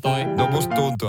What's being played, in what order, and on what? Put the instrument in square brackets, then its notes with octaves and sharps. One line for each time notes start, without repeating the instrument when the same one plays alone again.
[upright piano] C#3 G5
E3 G3
C#3 G5
F3
A#2 F5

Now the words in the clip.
toi... No musta tuntuu,